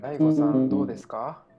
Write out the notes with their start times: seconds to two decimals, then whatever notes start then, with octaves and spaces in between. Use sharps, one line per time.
0.19 D#3
0.37 D3
0.53 C3
0.70 G2